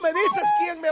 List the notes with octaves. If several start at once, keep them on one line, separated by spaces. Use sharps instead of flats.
C6
C#6
G5
G#5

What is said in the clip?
me dices quién me